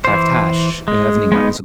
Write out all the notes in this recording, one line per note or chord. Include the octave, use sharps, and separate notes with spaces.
E3 C5
G#3
G#3 B3 D#4